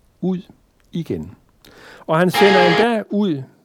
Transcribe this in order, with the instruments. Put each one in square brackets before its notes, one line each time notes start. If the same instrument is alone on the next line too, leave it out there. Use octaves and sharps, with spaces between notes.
[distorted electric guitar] C2 A#3 [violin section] G#4